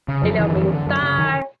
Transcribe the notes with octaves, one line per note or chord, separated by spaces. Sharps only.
C#3
F#2 F3
D3 E3
F#2
D3
F#2
C#3
D#3